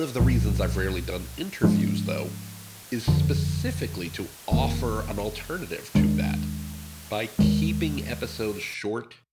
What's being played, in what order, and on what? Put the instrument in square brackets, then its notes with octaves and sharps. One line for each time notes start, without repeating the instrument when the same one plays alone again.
[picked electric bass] C2 A#2 F3
G#2 F3 G#3 D4
G1 F2 D3 F3
F1 F2 D#3 A#3
D#2 D#3 G#3 D4
D#2 D#3 G#3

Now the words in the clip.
of the reasons I've rarely done interviews, though, is specifically to offer an alternative to that. By keeping episodes short